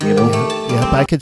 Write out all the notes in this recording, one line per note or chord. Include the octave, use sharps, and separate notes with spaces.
D#3
G4
A3
A5
G3
C4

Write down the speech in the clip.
You know. Yeah. Yep. I could